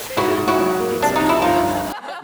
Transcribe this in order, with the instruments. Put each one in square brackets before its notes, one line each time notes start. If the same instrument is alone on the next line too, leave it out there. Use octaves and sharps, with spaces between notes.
[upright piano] G#2 [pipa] E4 F#4
[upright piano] G#2
[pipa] E4 F#4
[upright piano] F#3
A#3
[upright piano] C2 [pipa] D4
[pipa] D#4
[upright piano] F3
[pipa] E4
[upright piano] G1 [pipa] D#4 F4
[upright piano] G1